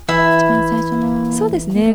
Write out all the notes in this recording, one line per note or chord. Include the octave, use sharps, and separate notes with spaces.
E3 E4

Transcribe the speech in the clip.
番最初のそうですね。